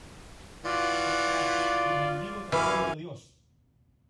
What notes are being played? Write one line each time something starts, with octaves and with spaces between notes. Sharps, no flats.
E3 F4 F#4 D5
F#2 E3 C#4 F5 G#5 D6